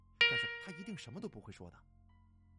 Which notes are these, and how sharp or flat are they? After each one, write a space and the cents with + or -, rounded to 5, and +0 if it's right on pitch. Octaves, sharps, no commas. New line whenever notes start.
A#4 +15